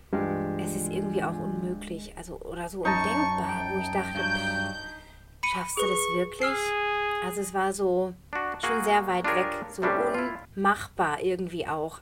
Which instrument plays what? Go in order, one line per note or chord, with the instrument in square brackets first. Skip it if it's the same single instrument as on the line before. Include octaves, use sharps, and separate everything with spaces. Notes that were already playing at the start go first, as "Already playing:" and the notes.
[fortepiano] G2 [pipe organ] E3 F4 [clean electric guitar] G#3
[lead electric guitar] F#2 [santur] D#4 A5 [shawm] C#6
[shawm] G5
[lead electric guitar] G2 F#3 [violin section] G6
[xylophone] B5 C#7 D#7
[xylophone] G#4 B4 [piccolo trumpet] C#6
[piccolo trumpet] G#4 [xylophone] E6 F6 C7
[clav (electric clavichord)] D4 F#4
A#3 F#4 G#4
D4 F4 G4 G#4 A#4 C#5
A2 C3 G3 C#4 D4
E4 F4